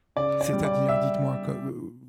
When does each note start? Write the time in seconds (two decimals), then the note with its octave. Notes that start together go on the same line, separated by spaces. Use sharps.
0.16 C#3 D5
0.41 D5
0.53 G3
0.65 D5
0.88 E5